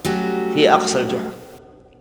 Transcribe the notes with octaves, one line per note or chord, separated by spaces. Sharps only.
F#3 G3 A3 C#4 F#4 G4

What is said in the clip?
في أقصى الجحر.